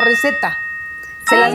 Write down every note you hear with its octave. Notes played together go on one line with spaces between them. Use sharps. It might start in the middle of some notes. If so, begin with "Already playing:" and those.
Already playing: D#6 A#6 E7
A#5 E6 A#6